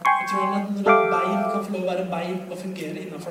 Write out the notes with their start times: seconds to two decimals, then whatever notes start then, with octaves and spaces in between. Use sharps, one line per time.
0.05 G5 G#5 C6 C#6
0.86 G4 A4 E5 F5 G5 D6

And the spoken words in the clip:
Jeg tror at Når et bein kan få lov å være bein og fungere innafor